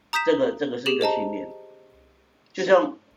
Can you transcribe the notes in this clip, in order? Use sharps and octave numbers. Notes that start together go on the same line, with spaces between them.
A#5 D#6 G6 B6 E7
G4 G#4 F#7
C5 D#5 A5 A#5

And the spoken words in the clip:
这个这个是一个训练，就像